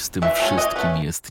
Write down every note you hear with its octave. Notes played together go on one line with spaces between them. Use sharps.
E3 E5
A3 C#4
E3 D#5
A3 C#4 B4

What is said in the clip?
z tym wszystkim jest